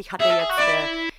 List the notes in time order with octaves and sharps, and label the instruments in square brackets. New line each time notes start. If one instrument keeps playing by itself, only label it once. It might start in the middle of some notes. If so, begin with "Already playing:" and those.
[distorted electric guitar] G#4 [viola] E5
[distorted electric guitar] A4
G#4
F#4
[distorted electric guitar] E4 [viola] D5